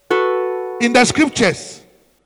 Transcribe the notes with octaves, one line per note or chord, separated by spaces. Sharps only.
F#4 A4 B4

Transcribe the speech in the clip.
In the scriptures.